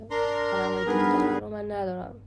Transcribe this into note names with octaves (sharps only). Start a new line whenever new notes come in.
D4 A#4 A#5 C6
G3 B3 D4 D#4 G#4 B4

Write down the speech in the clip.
آدم های دیگه دارن رو من ندارم.